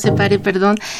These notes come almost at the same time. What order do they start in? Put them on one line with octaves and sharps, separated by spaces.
C3 D#3 G#2 E2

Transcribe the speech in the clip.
separe, perdón,